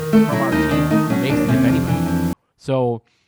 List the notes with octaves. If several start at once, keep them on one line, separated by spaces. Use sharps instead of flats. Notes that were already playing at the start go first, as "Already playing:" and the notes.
Already playing: D#3
A3 A4
F#3 E4
D#2 D#4
D#3 D4
A3 D#4
F#3 C#4
D#2 D4
C3 C#4
F2 D4
E3 D4
F2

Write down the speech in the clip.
from our team makes it, if anybody. So,